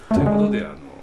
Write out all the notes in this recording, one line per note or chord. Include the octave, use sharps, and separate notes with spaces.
A3
F#2
D3
G#3